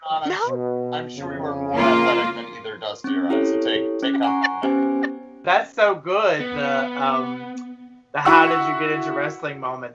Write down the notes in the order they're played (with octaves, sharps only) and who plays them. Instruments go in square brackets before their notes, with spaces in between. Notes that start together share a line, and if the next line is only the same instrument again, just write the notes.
[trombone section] B2
F2 C#3
[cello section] A#3 F4
[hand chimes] C4 C#4
E4 G4 A4 C#5
C#4
F#5 G#5 A#5 C#6
B3 C#4 G4 C5 G#5
[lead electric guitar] B3
[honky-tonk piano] E4 F#4 F#5 C#6 E6